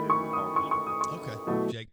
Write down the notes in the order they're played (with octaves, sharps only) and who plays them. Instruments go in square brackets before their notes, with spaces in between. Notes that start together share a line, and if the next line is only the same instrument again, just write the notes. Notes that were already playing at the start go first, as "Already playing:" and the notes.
Already playing: [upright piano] D#3 A3 E4 B5
C#6
D#6
C#6
C#6
D#6
C#6
B2 F#3 A3 E4